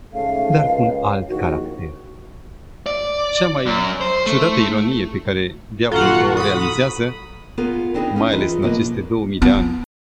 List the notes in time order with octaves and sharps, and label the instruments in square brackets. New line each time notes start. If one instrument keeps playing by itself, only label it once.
[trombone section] G#2 C#3 A3 [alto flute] F5
[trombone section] C#2 F#2
[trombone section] A#1 D#2 D#3 [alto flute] F#4
[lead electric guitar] D5
F#2
C5
A3
[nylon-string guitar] A#2 D#3 F#3 [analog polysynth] F4 F#5 [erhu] F#4 [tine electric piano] A4 A#5
[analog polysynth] B5 D#6
[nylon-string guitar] B3 F4 G#4 A#4
B3 C4 D4 D#4 G#4 B4
C#4 D#4
E3 F4 G#4 A#4 B4 D#5
B2 F3 F#3 A#3 D#5
[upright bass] B3